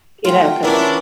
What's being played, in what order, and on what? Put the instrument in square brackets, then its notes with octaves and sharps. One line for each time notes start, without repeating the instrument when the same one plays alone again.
[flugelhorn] A3 [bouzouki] F4 F#5 G5
[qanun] E3 C#4 [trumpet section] D4 E4 [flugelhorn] A#4